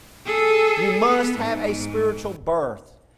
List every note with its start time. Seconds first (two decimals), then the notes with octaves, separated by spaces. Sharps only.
0.26 G#4 A4
1.05 B3
1.39 G#2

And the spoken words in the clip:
You must have a spiritual birth.